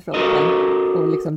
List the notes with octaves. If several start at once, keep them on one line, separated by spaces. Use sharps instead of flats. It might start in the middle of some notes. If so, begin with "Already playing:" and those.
F#4 A4 A#4 D#5